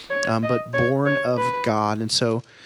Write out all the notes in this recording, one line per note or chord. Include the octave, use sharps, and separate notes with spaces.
C#5
D#5
C#5
C#5
B4